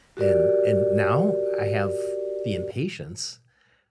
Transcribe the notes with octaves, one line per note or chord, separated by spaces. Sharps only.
F#4 G4 A#4 D5